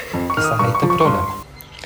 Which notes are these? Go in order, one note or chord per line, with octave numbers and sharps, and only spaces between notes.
F2
C#6
D#3 F6
D#6
G2 C#6
C#6
F3
C#6
C#6
G2 C6